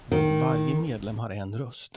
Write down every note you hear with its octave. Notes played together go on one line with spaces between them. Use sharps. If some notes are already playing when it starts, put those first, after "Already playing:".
D#3